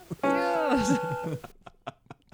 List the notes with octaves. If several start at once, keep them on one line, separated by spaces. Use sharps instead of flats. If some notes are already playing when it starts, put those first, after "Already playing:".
C#4 B4 G#5 A5 F6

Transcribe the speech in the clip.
¡Dios!